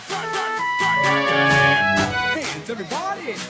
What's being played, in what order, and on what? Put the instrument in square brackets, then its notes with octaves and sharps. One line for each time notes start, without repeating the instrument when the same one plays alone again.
[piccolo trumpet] A4
B5
[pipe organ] C#3 C#5 D5
[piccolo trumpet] G#5
[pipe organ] G2 E5
B4 F#5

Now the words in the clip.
Clap, clap, clap, clap your hands. Hands, everybody!